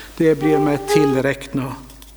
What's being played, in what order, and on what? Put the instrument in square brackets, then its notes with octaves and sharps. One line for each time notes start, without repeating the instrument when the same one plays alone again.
[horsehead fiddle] G4
G#4